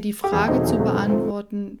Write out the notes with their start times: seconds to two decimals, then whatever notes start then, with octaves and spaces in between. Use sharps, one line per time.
0.24 G4
0.32 E2 G#4
0.48 B2 F#3 A3 C4 D#4
0.64 E2
0.78 B2 F#3 A3 C4
0.94 G#2
1.09 F3 A3 C4